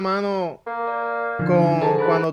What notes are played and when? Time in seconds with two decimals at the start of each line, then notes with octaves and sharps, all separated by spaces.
0.66 A#3
0.87 D5
1.39 D3 F3 D4 D#4
1.81 G#2 A4 A#4 A5
1.99 G#4 B5 F#6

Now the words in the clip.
mano con cuando